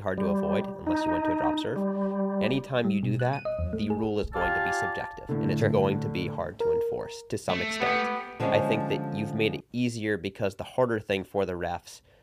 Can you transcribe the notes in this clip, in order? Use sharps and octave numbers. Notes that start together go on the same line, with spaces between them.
G3
D#4
G3
G3
B2
F#6
D#7
D#5
E2
A3
G#4
F4 G4 D5 F5 G#5 A5
A2 D3
A#4
A3
B3 G4
D3 F3 G3 G#3 C#4